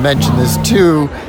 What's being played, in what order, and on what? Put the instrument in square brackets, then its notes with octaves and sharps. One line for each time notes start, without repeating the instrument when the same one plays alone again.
[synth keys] F#2 D#3 A3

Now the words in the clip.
mentioned this too,